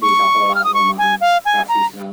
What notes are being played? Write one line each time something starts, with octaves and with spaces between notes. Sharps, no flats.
C#6
F6
D#6
C#6
G#5
F5
G#5
A#5